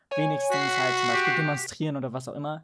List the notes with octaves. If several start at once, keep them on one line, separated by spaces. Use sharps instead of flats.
C#5 G#5
F#4 B6 C7
G4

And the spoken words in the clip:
wenigstens halt zum Beispiel demonstrieren oder was auch immer.